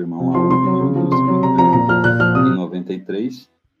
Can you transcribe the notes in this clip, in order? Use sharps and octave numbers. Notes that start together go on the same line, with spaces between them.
C3
F3 C6
C3 C6
F#3
C#3
F3
C3 C6
F#3
C3 A#5
F3 A#5
A#2 A#5
F3 F6
A#2 F#6
F3 F6
C3 D#6